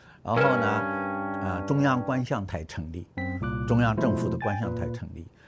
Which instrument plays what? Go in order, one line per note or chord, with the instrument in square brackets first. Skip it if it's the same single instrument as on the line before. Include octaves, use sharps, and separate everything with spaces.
[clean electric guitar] G2 C#4 [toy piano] A#4 B4
[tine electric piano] F#2 C4 B6
C2 A#2 D6 F#6
B2 F3 G#3 A3 E4 C5
G5 G#5 A6
A#2 B4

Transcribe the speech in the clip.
然后呢，啊，中央观象台成立，中央政府的观象台成立。